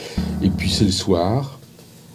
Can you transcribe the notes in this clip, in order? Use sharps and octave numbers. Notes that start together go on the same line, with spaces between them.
D#2 F#3 A3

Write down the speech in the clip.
Et puis c'est le soir,